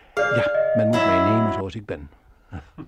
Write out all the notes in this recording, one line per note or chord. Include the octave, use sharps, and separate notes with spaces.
G#4 D5 F5
D#5
F#3 E4 E5